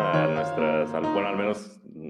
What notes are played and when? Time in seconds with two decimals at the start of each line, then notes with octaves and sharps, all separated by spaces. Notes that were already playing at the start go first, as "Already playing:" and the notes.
Already playing: D#3 C5
0.13 D#3 C#5
0.36 F5
0.59 A#3
1.04 D#4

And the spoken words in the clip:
A nuestras, bueno, al menos